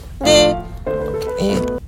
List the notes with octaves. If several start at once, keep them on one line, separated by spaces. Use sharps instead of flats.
A2 F3 A3 F5
F5
D3 A3 C5
B4
A4
B4
B2 A3 B4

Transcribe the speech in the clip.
で、えー、っ